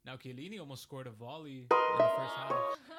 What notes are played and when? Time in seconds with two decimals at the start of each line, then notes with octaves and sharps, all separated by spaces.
1.71 A#4 B4 D#5 C6
2.00 E5
2.50 C#5